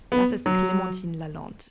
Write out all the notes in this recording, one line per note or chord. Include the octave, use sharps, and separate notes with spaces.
B3
F#3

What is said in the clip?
Das ist Clementine Lalonde.